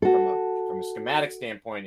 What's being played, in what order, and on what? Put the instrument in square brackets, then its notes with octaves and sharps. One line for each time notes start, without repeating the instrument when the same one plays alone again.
[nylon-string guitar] F#4 A4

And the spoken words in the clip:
from a from a schematic standpoint,